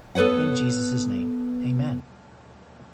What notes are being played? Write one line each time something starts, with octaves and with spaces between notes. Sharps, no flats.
B3 A4 B4 C#5 F#5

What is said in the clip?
In Jesus' name, amen.